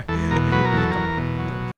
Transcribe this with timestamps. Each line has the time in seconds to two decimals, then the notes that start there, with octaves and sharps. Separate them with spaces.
0.08 E2 A4
0.30 B2 A#4
0.52 F#3 B4
0.64 A#4
0.73 E2 A4
0.91 E2 A#4
1.17 B2
1.38 F#3